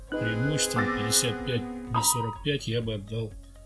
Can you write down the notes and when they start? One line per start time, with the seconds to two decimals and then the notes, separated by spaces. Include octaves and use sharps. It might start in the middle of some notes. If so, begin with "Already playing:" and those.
0.12 C4 D#4 G#4 B4 F#6
0.76 B3 D6 E6 A6 A#6
1.94 A#5 B5 D#6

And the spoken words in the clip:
преимуществом 55 на 45 я бы отдал